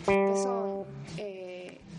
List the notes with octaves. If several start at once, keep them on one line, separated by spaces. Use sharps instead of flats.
G3